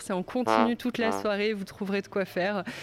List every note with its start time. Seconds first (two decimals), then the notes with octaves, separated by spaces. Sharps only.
0.47 A2
1.01 G2